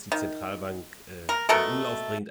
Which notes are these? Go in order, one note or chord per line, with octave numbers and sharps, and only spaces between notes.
D#3
A#4
B2 A3 A4 A#4